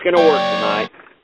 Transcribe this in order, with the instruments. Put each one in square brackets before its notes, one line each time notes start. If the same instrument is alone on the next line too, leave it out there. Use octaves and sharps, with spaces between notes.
[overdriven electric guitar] F#3 A#3 [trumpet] C#5 [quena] D5 [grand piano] G5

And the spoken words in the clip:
going to work tonight.